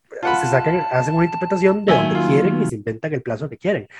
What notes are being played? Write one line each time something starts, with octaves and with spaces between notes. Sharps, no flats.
F4 F#5 A5 B5
D#3 F#3 A#3 E5 G#5
F4